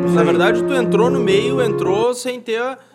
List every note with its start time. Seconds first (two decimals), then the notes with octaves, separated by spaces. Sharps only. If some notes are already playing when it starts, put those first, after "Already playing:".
Already playing: F3 C#4
0.22 F3
0.48 D#4
0.76 F3
1.03 C#3
1.31 C#3
1.58 F4
1.85 F4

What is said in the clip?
Isso na aí. verdade, tu entrou no meio, entrou sem ter a